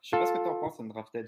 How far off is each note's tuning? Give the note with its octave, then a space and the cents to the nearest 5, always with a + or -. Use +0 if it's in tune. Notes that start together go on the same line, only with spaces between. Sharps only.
F4 +15 A4 +0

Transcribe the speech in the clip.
Je sais pas ce que tu en penses, Undrafted.